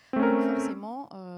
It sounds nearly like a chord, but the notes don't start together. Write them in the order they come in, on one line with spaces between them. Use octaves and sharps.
C4 A3 C#4 A#4